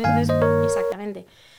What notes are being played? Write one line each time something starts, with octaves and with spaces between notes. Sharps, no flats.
G2 D#3 A#3 F5 G#5
C5 D#5
A#4 C#5